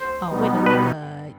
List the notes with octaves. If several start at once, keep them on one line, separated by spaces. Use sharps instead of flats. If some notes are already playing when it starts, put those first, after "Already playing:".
Already playing: C5
B2 G3 B3 D#4
B4